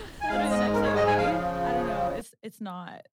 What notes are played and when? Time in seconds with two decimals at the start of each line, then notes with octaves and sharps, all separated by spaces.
0.21 G#5
0.29 G#2 G#3 F5
0.50 D#5
0.73 A#4
0.84 C#5
0.96 D#5
1.07 G#5
1.17 C#3 F3 F5